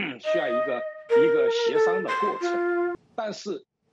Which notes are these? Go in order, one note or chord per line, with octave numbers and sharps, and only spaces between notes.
D#5
A#4
A4
C6
F4